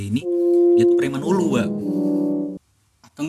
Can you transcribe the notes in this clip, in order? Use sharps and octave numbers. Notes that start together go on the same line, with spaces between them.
F4 C5
A#2 D#3 E3 F#3 G#3
E3 F#3 G3 D4